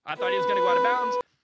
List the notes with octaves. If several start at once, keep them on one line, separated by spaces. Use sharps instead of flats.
B4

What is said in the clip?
I thought he was going to go out of bounds.